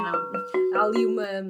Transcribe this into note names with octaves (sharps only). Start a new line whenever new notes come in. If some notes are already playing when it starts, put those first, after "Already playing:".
Already playing: A#5 C#6
B4
B4
F#4
B4
F#4